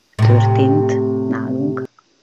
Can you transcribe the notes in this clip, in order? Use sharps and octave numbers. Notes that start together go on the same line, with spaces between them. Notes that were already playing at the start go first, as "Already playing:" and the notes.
A2 C3